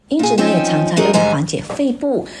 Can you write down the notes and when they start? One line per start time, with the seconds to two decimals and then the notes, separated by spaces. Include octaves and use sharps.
0.19 A#2 G#4
0.38 F3 C4 C#4 D#4
0.96 F#2 F#3 D#4 G#4 A#4
1.13 G#2 D3 G3 G#3 G#5 A#5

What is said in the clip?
因此呢，也常常用于缓解肺部